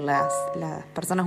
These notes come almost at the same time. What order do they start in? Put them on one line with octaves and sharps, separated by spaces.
F5 C#6 C#5